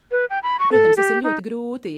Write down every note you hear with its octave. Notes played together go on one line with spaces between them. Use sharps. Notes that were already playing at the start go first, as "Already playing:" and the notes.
B4
G5
B5
C#6
A4
G4
D#4